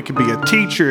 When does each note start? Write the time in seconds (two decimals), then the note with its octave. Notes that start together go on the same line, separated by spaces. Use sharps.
0.16 D3 D#6
0.42 D3 F6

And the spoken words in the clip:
It could be a teacher.